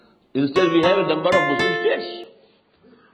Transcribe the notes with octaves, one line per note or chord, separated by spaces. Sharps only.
F#4
F#3
F4
A4